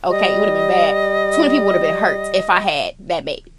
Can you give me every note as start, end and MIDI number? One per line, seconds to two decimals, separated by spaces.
0.10 2.55 55
0.10 2.63 75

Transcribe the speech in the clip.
Okay, it would have been bad. Twenty people would have been hurt if I had that baby.